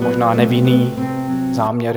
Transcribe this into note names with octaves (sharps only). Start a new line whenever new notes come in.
F#3 B3
C3 A3
A3 B3
C3 C4
F#3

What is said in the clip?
možná nevinný záměr